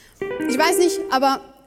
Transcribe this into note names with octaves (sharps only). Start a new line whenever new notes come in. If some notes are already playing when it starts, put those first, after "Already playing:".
G4
B4
D#4
A#4
G4